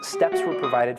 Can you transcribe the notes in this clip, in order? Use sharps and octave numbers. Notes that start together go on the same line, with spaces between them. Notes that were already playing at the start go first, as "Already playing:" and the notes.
Already playing: D#6
G4
F#4
D5
D#6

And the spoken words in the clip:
steps were provided